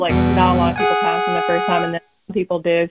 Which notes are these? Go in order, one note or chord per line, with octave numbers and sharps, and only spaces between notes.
E2 G2 B2
G#4 F#5 G#5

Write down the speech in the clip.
like not a lot of people pass on the first time and then people do.